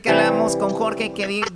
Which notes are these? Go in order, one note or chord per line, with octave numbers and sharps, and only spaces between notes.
C3 E3 G3